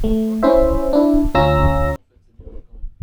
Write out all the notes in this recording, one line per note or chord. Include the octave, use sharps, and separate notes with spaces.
A3
C#4 E4 C5 E5
D4 E4
D2 C#4 F4 A#5 E6 A#6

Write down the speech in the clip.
Ok. Avec euh, des gens qui parlent français en fait, c'est bien quand même.